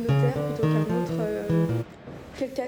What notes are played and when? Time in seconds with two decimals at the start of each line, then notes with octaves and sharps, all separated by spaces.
0.09 C#3
0.36 D3
0.63 D#3
0.89 F3
1.09 E3
1.50 E3
1.69 A#2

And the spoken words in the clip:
notaire plutôt qu'un autre Quelles